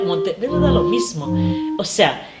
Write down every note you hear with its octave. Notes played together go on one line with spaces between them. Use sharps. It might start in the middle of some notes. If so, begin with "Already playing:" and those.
Already playing: G4
D2 C3 F3 F4
G2 F3 D#4